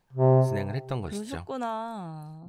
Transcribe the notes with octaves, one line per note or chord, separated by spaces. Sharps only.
C3